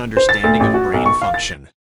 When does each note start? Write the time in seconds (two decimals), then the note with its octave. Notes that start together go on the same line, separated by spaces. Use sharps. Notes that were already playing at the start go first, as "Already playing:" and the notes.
0.17 C5
0.29 A6
0.44 D2
0.60 A1
0.74 F#4
0.94 B1
1.06 C#6
1.22 F5
1.34 A6